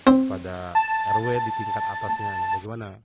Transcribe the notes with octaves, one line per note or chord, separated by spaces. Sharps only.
C4
A5